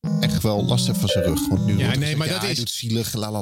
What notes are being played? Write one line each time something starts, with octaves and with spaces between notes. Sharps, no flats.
D#3 E3 G#3
B2 F#3
F3 G3
B4 C5 D5
C#4 D4
A#2 E3 G3